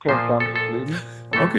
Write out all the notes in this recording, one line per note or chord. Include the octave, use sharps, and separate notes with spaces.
A#2 F3 A#3 C5
A4
A4
C3 E3 A3 A4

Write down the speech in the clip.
keinen Plan fürs Leben. Und Okay.